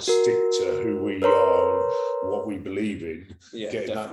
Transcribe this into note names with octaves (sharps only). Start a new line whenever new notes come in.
F#4 A#4
A#4 B4 C#5 A#5 C6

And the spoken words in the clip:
stick to who we are and what we believe in yeah, getting definitely.